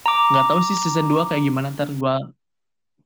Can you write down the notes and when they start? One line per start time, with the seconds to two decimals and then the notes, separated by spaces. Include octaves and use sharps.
0.06 A#5 D6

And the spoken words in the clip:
Nggak tahu sih season 2 kayak gimana ntar gue